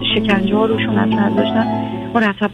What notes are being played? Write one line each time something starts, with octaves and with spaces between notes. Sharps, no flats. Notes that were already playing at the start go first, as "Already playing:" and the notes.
Already playing: A2 F#3 C4 C#6
A3
F#3
C4
A2
A3
F#3 A5
C4
E5
A2 F#5
G#5
C4 A5
F#3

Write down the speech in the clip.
شکنجه ها روشون اثر داشتن مرتب